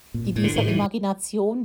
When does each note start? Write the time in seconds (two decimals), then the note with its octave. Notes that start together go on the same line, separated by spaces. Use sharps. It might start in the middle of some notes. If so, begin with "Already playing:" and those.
0.14 A#2
0.36 A2
0.44 D3
0.56 A2 D#3
0.68 E3